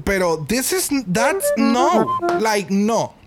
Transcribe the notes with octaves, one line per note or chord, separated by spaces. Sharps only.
C#5
G4
D5
C#4
F4
A3
C6
F4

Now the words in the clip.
Pero this is that's no. Like, no.